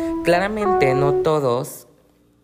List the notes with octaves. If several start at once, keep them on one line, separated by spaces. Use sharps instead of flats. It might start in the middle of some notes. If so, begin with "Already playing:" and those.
Already playing: E4
G#4
F#4